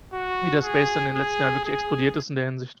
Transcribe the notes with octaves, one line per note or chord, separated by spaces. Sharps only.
F#4
G#4
G#4
G#4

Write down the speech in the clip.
wie der Space dann in den letzten Jahren wirklich explodiert ist in der Hinsicht.